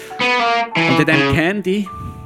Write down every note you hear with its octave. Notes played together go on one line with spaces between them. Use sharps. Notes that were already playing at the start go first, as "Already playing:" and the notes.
B3
A#3
E3
C#3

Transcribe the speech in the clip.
Und in dem Candy